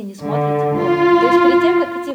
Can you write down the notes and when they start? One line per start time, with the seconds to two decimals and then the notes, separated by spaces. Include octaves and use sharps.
0.20 D3
0.78 F4